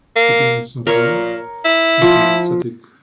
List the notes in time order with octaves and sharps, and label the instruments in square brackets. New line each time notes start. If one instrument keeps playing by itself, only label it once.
[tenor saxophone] A#3
[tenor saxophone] A#2 [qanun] A#4 C#5
[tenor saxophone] E4
[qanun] F3